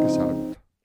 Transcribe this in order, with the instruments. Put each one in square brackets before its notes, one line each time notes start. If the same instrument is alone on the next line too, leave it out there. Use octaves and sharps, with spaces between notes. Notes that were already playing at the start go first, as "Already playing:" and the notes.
Already playing: [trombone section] C#2 C#3 F3 C4 D#4